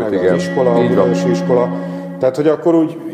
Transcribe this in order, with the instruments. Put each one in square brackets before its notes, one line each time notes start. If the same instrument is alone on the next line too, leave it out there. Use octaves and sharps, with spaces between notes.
[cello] F3 C#4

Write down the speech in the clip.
Meg igen. az iskola, így a iskola. Tehát, hogy akkor úgy